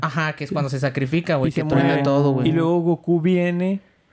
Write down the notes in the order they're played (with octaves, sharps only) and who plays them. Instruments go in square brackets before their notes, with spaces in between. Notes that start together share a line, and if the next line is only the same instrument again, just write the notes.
[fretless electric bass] C#3